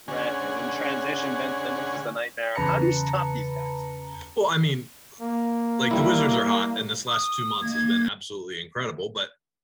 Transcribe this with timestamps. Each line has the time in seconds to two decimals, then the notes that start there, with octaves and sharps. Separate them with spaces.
0.08 D3 C#4 G#4 F#5 G#5
2.55 E2 C#3 B4 A5 A#5 C#7
5.21 A#3
5.91 G3 E4
7.07 D#6
7.62 D#3 A#3 G#6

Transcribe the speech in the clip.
threat, and in transition, Ben Simmons is a nightmare. How do you stop these guys? Well, I mean, like the Wizards are hot, and this last two months has been absolutely incredible, but